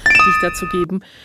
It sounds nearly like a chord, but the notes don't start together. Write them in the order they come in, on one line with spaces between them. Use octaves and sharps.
A6 D7 E7 D#6